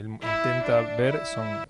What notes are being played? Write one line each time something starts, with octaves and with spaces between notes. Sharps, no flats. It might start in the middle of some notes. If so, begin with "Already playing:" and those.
E4
D4
E4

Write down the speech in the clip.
él intenta ver son